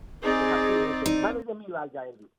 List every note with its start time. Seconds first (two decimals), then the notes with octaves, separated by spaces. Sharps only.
0.23 C4 D#4 G#4 D5
1.06 D#4 D5